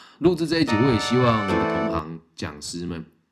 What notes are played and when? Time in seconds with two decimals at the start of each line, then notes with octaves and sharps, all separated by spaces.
0.67 A4 D5 D#5 F#5 A#5
1.48 E3 A3 C5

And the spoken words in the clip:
录制这一集，我也希望我的同行讲师们，